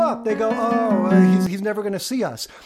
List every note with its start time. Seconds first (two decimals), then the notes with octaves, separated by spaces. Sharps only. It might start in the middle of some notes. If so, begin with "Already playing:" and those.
Already playing: A#3
0.29 C#4
0.50 B3
0.71 B3
0.90 G#3
1.10 F#3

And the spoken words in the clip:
up. They go, "Oh, uh, he's he's never going to see us."